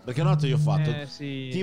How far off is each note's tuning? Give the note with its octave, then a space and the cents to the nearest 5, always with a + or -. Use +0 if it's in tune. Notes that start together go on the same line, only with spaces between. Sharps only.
D3 +35